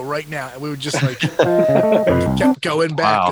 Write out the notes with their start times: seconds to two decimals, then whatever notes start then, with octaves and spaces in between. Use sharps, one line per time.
1.45 F3 F4 C5 D#5
1.69 C#3
1.83 A3
2.09 F2 B4
2.26 C2
2.42 C4 D4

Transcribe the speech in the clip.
right now. And we would just like kept going back, Wow.